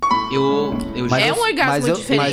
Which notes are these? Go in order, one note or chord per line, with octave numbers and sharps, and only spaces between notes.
C#6
A2 B5
G#3 C#4
A2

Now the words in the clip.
Eu, eu já. É um orgasmo mas eu, diferente.